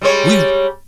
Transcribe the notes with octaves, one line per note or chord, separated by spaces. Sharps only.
G3 G#3 C#5